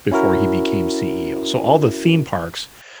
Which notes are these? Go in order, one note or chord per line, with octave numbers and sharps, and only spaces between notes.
C#4 E4 F#4 A#4